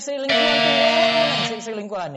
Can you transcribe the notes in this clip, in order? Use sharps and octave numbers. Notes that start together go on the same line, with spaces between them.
A#3 D5 E5 F#5